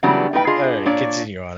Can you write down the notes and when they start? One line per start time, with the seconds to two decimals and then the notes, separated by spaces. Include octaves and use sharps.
0.03 C#3 E3 F#3 G3 B3 D4
0.33 A2 D#4 B4 G5
0.47 D4 F4 G#4 D#5
0.85 A#2 D4 C#5 D5